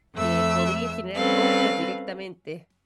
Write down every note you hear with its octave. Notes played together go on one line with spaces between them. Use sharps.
F2 A3 E5 E6
G3 C4 C#4 A4 B4 F5